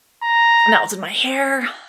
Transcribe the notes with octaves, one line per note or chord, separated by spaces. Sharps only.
A#5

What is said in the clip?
now it's in my hair.